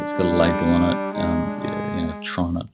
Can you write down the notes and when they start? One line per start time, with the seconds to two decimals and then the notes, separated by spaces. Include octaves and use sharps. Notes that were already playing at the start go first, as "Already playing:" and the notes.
Already playing: D4
0.19 G3
1.14 G#3 D#4
1.45 D4
1.62 G#3